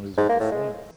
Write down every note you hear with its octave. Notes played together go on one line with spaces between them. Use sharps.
G#2
A#3
A2
G#3